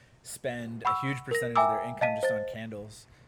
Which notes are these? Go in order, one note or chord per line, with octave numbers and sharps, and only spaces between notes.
F#5 B5 C#6 E6
A#4 A#6
E5 G5 G#5 A#5 D6 E6
D#5 F5 A5 B6 D#7
C5 A6